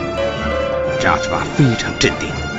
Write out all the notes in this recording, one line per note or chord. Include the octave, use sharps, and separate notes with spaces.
C#5
C5